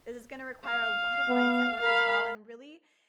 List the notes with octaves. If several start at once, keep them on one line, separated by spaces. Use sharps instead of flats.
F5
B3
A#4 F5 B5